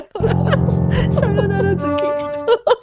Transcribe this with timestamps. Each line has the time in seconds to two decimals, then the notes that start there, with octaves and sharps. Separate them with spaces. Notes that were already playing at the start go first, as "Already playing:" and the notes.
0.20 F1
0.54 D#2
1.51 F#2
1.81 D4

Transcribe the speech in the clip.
そうださよなら好き